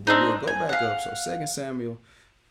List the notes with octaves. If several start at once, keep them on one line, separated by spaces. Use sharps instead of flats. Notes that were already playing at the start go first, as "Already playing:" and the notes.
C4 D4 D#4
G#5
F5 F#5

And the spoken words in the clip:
But we'll go back up. So Second Samuel